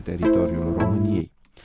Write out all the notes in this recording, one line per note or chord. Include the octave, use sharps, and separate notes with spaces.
A3 E4 C5
A2 A3 E4